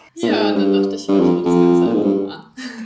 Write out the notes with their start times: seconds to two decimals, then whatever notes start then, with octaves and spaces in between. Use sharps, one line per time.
0.22 A#2
0.29 G#2
0.55 G2
1.08 G2
1.20 F2
1.45 F2
1.86 A#2
1.95 G#2
2.03 G2